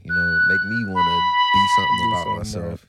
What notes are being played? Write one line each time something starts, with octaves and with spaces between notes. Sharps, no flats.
F#6
B5